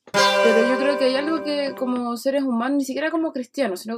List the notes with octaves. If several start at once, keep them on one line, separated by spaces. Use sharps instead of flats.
G3 G4 C5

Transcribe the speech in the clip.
pero yo creo que hay algo que como seres humanos, ni siquiera como cristianos, sino